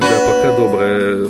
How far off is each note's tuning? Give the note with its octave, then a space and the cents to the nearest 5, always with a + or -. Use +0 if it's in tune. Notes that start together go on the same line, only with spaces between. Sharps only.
C#4 +45 F#4 +0 B4 +0